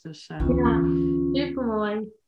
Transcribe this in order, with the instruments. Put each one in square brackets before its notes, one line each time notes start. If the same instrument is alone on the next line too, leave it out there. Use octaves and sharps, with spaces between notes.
[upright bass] D2 E3 [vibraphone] B3 C#4 F4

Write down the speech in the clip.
Dus uh, ja, supermooi.